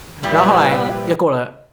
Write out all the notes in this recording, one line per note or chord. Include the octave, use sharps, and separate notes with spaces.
A#2 F3 G3 E4 G4 B4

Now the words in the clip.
然后后来又过了不